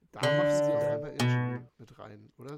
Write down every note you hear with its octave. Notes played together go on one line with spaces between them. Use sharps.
D3
B2